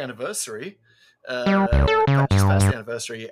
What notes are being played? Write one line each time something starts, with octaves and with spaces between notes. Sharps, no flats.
G3
C#2
A4
C#3
G2
G2